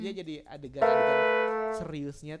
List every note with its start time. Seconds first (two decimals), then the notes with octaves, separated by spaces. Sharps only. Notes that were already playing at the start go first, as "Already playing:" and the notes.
0.82 A3 A#4 B4 E5 F5